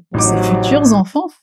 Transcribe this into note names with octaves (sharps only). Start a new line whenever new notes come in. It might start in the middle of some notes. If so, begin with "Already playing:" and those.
A1 C3 F#3 D#4 D6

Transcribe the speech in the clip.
ces futurs enfants,